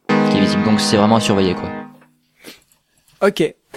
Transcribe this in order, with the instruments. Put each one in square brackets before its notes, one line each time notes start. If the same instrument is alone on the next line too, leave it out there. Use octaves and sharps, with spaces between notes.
[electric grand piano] D#3 G#3 B3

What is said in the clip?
qui est visible. Donc c'est vraiment à surveiller, quoi. Ok.